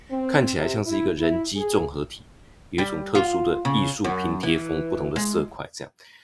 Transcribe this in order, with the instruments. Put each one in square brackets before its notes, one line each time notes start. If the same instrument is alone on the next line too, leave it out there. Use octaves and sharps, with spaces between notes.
[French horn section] C4
C3
E4
E4
G#4
[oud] G3
F4
C#3
F#2
E3
G#3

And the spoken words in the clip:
看起来像是一个人机综合体，有一种特殊的艺术拼贴风，不同的色块这样。